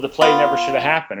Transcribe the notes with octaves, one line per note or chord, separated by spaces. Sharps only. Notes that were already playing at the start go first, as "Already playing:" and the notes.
B3 F4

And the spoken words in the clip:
the play never should have happened.